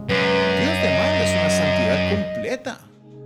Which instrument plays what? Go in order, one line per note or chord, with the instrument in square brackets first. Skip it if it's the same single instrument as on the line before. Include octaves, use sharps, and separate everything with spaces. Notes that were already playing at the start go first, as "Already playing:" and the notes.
[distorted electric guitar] F#2 [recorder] B4
[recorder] D#5